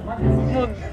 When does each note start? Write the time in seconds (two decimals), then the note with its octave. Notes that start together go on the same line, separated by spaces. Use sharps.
0.19 D2 C3